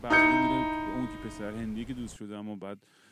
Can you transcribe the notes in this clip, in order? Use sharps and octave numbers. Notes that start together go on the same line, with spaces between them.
D#4 E4 G6 C#7